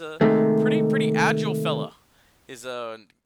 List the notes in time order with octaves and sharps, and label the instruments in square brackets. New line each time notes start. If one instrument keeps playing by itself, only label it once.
[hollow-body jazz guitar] C3 D#3 G#3 A3